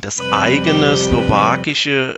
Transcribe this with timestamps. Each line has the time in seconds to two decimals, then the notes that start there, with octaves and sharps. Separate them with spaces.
0.18 F2 C3 G3 B4
0.63 G4
1.07 B4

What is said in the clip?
das eigene slowakische